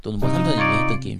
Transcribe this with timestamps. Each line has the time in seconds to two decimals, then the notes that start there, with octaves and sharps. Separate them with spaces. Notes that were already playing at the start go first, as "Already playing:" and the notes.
0.23 B1 G2 C3 D#4
0.58 F4 C#5 D5